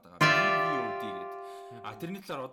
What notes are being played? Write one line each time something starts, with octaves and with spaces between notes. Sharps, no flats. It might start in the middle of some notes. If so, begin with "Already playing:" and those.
F4 G4 D5 E5